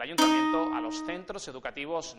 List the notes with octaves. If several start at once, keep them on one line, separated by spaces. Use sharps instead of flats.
D#4 D#5